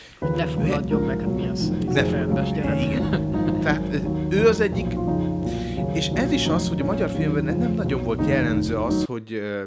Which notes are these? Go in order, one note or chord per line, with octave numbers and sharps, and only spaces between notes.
D#2 C#3 F3 B4
C#2 B2 F#3
A#1 G#2 F3 A#4
C#2 B2 F#3
F1 F2 D#3 F#3
F#4
F1 F2 D#3 F#3 G#4
C#2 C#3 F#3
F1 D#2 D#3 C#4
G#1 F#2 D#3 F#3
G#1 F#2 F3 D#4
G#1 F#2 D#3
D#2 D#3 F#3
F2 D#3 F#3 D#4
B1 A#2 F3
F4
F2 C#3 F3 D#4
B1 A#2 F3
D#2 C#3 F#3
B1 A#2 F#3
C#4
F1 F2 D#3 F#3 D#4
A#1 A#2 F#3 C#4
D#2 D#3 F#3
F2 C#3 F3
B1 B2 F#3
F1 D#2 C#3 D#4
F1 F2 D#3
D#3 F#3 D#4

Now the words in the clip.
Hogy ne fulladjon meg, hát milyen íze Ne rendes gyerek. Igen. Tehát ő az egyik, és ez is az, hogy a magyar filmben nem nagyon volt jellemző az, hogy